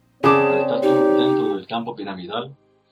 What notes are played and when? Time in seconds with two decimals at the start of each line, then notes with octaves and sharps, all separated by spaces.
0.24 C#3 C4 G#4 C#5 D5 A5 D6
0.83 D#4 G4